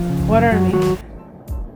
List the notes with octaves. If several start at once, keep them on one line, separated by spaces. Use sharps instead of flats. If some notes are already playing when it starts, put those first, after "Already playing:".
Already playing: F3 F4
C#3
F#2
F#2 F#3 F#4
D#3 F#3 F#4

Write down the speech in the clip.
water on me.